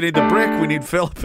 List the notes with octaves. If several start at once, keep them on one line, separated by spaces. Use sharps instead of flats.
A3 D4 G4 D5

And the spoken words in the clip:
need the brick, we need Philip,